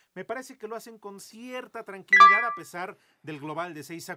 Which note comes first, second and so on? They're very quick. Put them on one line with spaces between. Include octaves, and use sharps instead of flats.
B6 G#6 D6